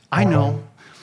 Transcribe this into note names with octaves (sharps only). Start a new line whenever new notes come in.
A#2
D3
A2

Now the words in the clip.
I know